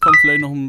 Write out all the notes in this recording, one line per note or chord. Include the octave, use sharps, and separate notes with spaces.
E6
D#6
B6